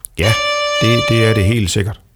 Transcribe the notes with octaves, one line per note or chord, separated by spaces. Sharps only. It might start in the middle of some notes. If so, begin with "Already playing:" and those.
D5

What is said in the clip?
Ja, det, det er det helt sikkert.